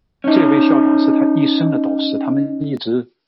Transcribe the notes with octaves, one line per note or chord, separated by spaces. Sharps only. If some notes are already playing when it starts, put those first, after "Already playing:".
C#4 D#4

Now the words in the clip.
这位校长是他一生的导师，他们一直